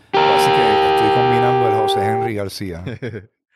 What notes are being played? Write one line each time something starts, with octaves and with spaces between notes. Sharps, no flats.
G4 A#4